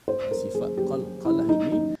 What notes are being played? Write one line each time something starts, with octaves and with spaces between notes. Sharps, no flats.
C5
A#4
G#4
G4
E4
D#4
D#4